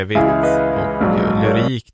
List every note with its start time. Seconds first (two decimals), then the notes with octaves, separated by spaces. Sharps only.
0.15 C#2 C#3 E3 G#3 E4 G#4
0.28 E4 G#4
0.43 B4 D#5
1.01 A#1 G#2 F#3
1.43 A#4 C#5